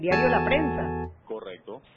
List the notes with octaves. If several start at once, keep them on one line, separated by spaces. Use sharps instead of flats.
E2 F#4 A4 G#5 A5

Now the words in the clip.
diario La Prensa. Correcto.